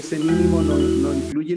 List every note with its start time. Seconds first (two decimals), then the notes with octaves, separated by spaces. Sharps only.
0.22 E4
0.28 E2 E3 G#3 F#4
0.60 E4
0.71 F#4
0.80 E4
1.09 E5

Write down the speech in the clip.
ese mínimo no, no incluye